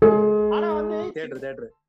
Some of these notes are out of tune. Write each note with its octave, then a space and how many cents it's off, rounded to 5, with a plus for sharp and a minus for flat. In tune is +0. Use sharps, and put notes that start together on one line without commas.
G#3 +30 G#4 +25